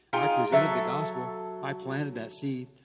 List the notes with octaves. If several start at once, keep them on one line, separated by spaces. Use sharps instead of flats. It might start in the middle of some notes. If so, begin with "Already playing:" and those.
D#4 F4 G#4 G5
F#3 A4 E5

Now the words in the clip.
I presented the gospel. I planted that seed.